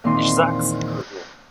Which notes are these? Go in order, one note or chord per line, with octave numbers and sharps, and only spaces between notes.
E2 A#2 D#3 C4 D#4 C6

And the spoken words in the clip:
ich sag's, also,